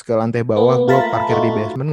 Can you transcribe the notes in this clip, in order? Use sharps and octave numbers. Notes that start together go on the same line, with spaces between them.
A#3 B3
A3 F4 A#4 A5 B5
A3 D#4 F4 F#4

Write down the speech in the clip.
ke lantai bawah gue parkir di basement